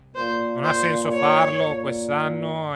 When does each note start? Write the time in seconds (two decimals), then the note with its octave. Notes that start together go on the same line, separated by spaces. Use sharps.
0.15 A#2 C5
0.64 C5
1.13 C#5
1.63 A#2